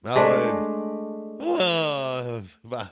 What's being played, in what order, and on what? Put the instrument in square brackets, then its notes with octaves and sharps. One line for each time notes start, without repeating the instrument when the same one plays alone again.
[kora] G#3 A3 D4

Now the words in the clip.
Ben ouais, mais... Ah, ben,